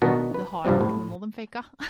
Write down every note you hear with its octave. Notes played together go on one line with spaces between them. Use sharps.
B2 D#3 B3 D4 F#4 A#4
B4
G2 C3 F3 G3 C4
A2